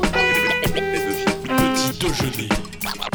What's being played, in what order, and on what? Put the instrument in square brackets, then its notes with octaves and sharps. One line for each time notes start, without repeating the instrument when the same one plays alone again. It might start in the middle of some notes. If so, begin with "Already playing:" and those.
[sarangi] B4
G4
C4